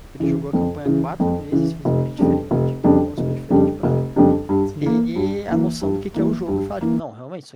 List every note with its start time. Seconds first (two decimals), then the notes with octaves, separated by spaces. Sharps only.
0.20 C#3 E3
0.53 F2
0.86 C#3 E3
1.20 F2
1.52 C#3 E3
1.85 F1
2.18 F2 C#3 G3 D4
2.51 F1
2.84 F2 C#3 G3 D4
3.18 F1
3.50 F2 C#3 G3 D4
3.83 F1
4.16 F2 C#3 G3 D4
4.49 G2
4.83 E3 A#3
5.16 G2
5.48 E3 A#3
5.82 G2
6.14 E3 A#3
6.48 G2
6.81 E3 A#3